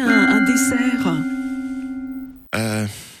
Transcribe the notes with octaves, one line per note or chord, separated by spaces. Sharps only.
C4 C#4 F6 F#6 C7